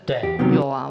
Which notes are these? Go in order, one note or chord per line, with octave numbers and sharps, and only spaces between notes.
E2 G4
C3 D#3 F#3 B3 G4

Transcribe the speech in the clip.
对，有啊。